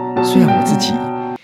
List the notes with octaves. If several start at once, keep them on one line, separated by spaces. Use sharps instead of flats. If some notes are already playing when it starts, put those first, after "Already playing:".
Already playing: B2 F#3 A5 A#5
B2 F#3 A5
G5